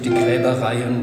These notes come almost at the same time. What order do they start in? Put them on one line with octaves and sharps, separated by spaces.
F4 G5 D5 E5